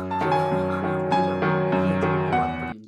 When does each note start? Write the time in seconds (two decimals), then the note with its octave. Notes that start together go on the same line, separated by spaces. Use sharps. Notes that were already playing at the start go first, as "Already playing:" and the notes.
Already playing: F#2
0.11 A5
0.21 D#3 F#3
0.32 G#5
0.52 F#2
0.82 D#3 F#3
1.11 F#2 G#5
1.42 D#3 F#3
1.72 F#2
2.02 D#3 F#3
2.32 E2 F#5